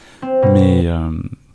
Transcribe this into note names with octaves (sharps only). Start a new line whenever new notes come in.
C4
B2